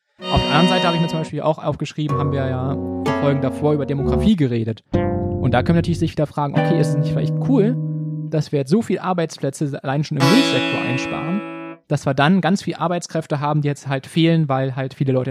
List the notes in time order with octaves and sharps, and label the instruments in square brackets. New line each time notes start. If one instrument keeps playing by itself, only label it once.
[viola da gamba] F#3 [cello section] B3 [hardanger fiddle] D#5 A#5
[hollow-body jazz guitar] B1 [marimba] F#2 A#4 C#6 [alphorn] B2
[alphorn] F#3 [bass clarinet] C4
[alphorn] A#3 [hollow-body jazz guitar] C#4 G#4 A4 [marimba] E5 B5 D6
[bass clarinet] D2 [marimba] D3 G#3 A#3 [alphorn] F#4
[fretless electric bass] F1 G2 F3
[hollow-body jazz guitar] D#3 B3 D4 B4 D5 G5
[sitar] E3 C#4 E4